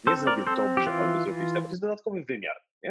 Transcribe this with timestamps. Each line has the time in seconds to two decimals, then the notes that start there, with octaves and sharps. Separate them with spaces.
0.07 C4 A4 C5
0.27 A#4 D5
0.47 C4 A4 C5
0.77 G4
0.86 E3 F4
1.27 E3